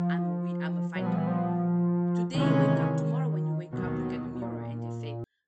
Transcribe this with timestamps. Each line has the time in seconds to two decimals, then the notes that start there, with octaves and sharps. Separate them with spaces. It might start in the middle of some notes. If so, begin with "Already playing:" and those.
Already playing: F3
0.95 A#2 F#3 G3 B3
1.06 F3
1.17 E3
1.27 F3
2.34 C3 D#3 E3 G#3 C#4
3.72 D#2 B2 D#3 F#3
4.35 B2
4.42 A#2